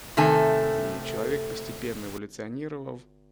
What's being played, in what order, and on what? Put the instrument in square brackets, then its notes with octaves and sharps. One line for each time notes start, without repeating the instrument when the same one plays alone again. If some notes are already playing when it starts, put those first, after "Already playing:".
[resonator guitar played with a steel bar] C3 D#3 A3 A4 G#5